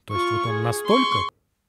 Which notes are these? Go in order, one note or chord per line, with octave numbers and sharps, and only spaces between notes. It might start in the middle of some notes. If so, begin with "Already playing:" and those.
F4 C#6
G#4
C6 C#6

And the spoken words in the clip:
То есть вот он настолько